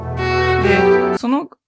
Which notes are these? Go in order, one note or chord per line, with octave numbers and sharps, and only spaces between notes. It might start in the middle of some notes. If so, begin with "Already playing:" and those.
Already playing: E2 B2 A3
F#4
F#2 F#3 B3 E4 G4 A4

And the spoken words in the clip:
で、その